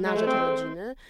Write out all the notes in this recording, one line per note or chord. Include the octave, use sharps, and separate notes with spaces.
G#3
A3
C4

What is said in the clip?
na rzecz rodziny,